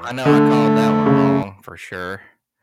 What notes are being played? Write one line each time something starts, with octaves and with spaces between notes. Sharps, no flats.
D3 A3
C#3